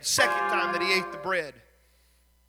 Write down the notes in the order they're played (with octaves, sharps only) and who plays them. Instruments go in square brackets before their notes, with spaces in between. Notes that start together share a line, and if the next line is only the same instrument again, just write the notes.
[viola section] G3 F4 [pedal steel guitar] C5 G#5 [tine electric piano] D5 D6